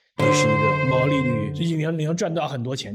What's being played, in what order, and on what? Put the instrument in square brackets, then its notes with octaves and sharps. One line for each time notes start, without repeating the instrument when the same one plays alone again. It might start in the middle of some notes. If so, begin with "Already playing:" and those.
[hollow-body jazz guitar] F#2 D3 [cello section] C5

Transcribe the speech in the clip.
你是一个毛利率，你要你要赚到很多钱。